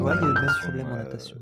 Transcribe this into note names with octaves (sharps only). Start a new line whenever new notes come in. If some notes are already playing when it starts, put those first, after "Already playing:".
Already playing: G2 F3
F6
E6
G6
F6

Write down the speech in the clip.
Ouais, il y a eu le même problème en natation.